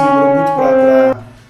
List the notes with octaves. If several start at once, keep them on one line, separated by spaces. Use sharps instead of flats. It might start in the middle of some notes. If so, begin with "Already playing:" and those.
Already playing: C#4
C4